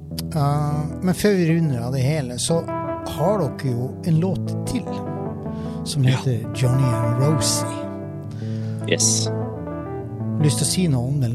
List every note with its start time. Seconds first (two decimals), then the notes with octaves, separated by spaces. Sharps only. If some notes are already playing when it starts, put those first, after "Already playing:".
Already playing: E2 D3
0.11 E2
0.31 B2
0.51 E2
0.70 E2 B3
0.90 E3 D4
1.10 G2
1.30 G2
1.49 E3
1.69 E2
1.89 E2
2.09 B2
2.29 G2
2.49 G2 E4
2.68 E3 E4
2.84 D4
2.88 E2 E4
3.03 E4
3.08 E2
3.18 E4
3.27 D3
3.33 D4
3.48 G2
3.68 G2
3.87 E3
4.07 A2
4.27 A2
4.47 E3
4.66 G2 B3
4.86 G2 B3
5.06 D3 E4
5.17 G3
5.25 E2 A3
5.46 E2 A3
5.65 E3 B3
5.85 G2
6.05 G2
6.24 D3
6.44 E2 D4
6.54 E4
6.64 E2 D4
6.73 E4
6.83 B2 D4
6.93 E4
7.03 A2 D4
7.12 E4
7.22 A2 D4
7.31 E4
7.41 D4
7.43 E3
7.57 D4
7.63 G2 E4
7.83 G2
8.03 D3
8.22 A2
8.42 A2
8.62 E3
8.81 A2 E4
8.97 B3
9.02 A2
9.12 A3
9.21 E3
9.26 A3
9.41 E2 B3
9.56 D4
9.61 E2
9.67 D4
9.71 E4
9.80 B2
9.86 G4
10.01 A2
10.20 A2 A3
10.40 E3 B3
10.60 E2 E4
10.79 E2
11.00 B2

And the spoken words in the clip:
Uh, men før vi runder av det hele, så har dere jo en låt til som Ja. heter Johnny and Rosie. Yes. Lyst til å si noe om den